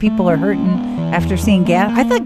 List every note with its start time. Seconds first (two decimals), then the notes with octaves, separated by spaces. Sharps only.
0.07 A3
0.29 C#4
0.52 G#3
0.75 B3
0.98 E3
1.20 E2
1.43 G3
1.65 A#3
1.88 A#3